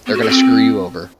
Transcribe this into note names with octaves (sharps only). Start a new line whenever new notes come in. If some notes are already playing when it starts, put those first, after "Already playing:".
B3
F#4
A4
C4